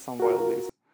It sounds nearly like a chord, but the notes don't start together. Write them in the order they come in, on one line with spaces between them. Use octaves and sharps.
F#4 A#4 F4